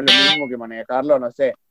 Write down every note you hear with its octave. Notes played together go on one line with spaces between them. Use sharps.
G3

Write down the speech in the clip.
es lo mismo que manejarlo, no sé,